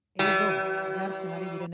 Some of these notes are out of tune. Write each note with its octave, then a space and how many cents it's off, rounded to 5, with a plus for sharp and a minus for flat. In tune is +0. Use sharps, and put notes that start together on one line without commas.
E3 +0 G3 -45